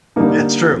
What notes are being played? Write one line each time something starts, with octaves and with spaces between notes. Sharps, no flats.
D3 G3 A#3 D#4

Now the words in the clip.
Yeah, it's true.